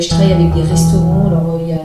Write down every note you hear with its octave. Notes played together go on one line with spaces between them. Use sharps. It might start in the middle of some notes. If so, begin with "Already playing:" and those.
E1 E3
D#2 E3
E1 D#3
E1 E3
E1
C#3